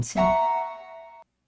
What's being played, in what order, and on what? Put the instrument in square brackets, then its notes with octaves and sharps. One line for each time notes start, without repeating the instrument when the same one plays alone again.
[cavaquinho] E5 F#5 A#5 C#6